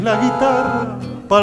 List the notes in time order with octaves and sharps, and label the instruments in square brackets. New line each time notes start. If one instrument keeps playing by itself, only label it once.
[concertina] G#4 A4 B4 F5 F6